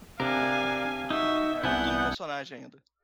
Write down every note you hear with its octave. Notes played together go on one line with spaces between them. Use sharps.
C3 D4 A#4 F5 G#5
D#4 F#4 E5
C2 B3 D4 E4 F#5 G#5 G6